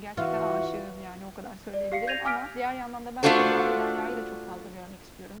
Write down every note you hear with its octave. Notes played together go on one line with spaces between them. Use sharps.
E3 F4 F#4 E5
D5
G4 F5 C7 C#7
G6 G#6 A#6 D#7 F7
G#5 D6 E6 F6 B6 D7
A3 D4 F4 F#4 A4 C5